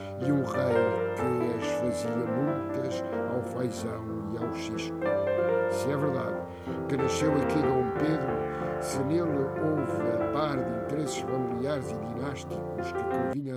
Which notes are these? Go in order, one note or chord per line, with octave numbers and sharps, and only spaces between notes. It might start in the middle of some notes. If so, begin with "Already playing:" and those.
Already playing: G2
F3
G2 D5
A#4
C5
F3
A#4
E2 A4
E4
E3
D4
E2
A#3
E3
C4
G2 E4
D4
F3
C4
G2 A#3
F3
F2 A3
E3
F2 E4
E3
C5
G2 D5
C5
F3
A#4
G2
F3
F2
C3 E3
F2 A4
C4
C3 E3
A#3
D2 G4
D3 F3
D2
D3 F3
G2
D3 F3
G2 F4
E4
D3 F3
D4
D2 E4
C3 F3
D2
G4
C3 F3
G4
F2
D3 F3
F2
D3 F3
F2 F4
G4
C3 F3 C4